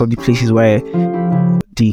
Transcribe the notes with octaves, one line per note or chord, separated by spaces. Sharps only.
C#4 E4 G4
A3
F3 F4
E4 G4
C#3 E4 G4